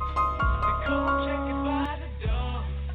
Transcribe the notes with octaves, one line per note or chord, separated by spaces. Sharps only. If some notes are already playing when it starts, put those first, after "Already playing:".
Already playing: C6 D#6
C6 D#6
C#6 F6
C6 D#6
C#4 F6
C#6 F6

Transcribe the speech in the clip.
The cold check is by the door.